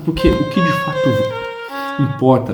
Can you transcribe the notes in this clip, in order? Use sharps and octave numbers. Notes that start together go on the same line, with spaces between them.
C5
C#5
C5
A#4
C#4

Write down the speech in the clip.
porque o que de fato importa